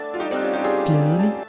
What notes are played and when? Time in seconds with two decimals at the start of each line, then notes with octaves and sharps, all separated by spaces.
0.14 F4
0.20 G3 D#4 G4
0.31 C4 D#4
0.42 C#4 F4
0.53 D#4 G4
0.64 F4 G#4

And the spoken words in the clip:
Glædelig